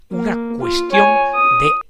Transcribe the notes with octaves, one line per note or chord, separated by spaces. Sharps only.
A#3
F4
C#5 G#5
D#6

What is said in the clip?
una cuestión de